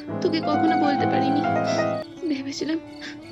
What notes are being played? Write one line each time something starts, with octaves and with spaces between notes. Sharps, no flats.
A2 E3 G#3 C4
F5
A2 E3 G#3 C4 F#5
F#5
G5
A2 E3 G#3 C4 F#5
G5
G5
A2 E3 G#3 C4 F5
D#5
E5
D#5